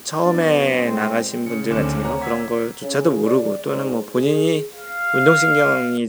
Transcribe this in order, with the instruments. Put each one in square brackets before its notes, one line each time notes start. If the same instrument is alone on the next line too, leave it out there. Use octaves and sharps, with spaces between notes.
[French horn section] F#3 [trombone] B3 [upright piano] D4
[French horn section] A#2 [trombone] G#3 [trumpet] C4
[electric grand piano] C#3 C#7
D2 D3 C4 C#4 D6 E7
C#5 F#5 A#5
E6 G#6 B6
[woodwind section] C#3
D5
G#2
[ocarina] G#4
[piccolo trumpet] F5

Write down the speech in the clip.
처음에 나가신 분들 같은 경우는 그런 걸조차도 모르고 또는 뭐 본인이 운동신경이